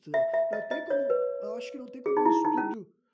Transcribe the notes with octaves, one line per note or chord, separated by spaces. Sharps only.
E5
E5
D#5
D#5
C#5
B4
G#4
D#4
E4
D#4
C#4